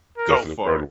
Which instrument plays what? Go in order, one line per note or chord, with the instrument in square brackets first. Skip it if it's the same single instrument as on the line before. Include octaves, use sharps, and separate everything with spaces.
[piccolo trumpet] A#4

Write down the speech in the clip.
Go the for the it.